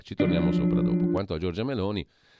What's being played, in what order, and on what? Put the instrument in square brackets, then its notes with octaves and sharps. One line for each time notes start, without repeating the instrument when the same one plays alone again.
[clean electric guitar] F3 F#3 D4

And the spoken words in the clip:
Ci torniamo sopra dopo. Quanto a Giorgia Meloni,